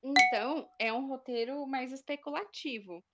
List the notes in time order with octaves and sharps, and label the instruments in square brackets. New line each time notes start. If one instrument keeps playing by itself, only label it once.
[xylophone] F#5 C#7